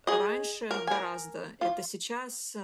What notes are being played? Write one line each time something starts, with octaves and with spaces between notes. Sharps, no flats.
G#4 D#5
A#4
A#4 G#5
F4